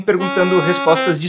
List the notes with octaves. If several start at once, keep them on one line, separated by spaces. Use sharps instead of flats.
C#4
C#4
C4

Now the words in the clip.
perguntando respostas de